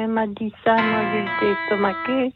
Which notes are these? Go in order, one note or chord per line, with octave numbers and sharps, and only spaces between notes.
A#2 F3 A#3 C4 E4 F4
E4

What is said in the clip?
Elle m'a dit ça. Moi, j'étais estomaquée.